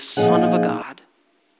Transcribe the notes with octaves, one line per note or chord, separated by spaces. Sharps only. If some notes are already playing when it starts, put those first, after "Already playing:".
A#2 F3 D#4 G#4 F#5